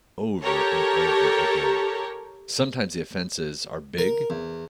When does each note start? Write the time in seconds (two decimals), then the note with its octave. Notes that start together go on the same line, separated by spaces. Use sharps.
0.43 G4 A4 A#4 C#5
3.98 A#4
4.30 E2